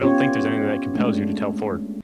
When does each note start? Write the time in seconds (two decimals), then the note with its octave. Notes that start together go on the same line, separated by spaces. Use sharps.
0.01 B3 C#4 F4 G4 C#5
0.94 G#3 A3 D4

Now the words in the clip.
don't think there's anything that compels you to tell Ford.